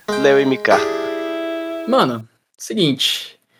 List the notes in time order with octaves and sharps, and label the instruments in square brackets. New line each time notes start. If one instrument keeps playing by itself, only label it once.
[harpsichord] G#3 G5
[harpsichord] D4 G4 G#4 [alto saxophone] E4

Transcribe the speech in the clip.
Léo MK? Mano, seguinte.